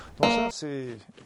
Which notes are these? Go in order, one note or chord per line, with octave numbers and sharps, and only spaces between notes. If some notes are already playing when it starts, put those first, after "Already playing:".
A#3